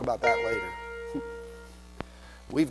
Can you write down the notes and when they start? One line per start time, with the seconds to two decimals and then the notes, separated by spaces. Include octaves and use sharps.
0.24 A#4 C7